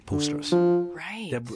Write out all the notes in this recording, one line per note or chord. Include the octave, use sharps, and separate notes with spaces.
D3
F3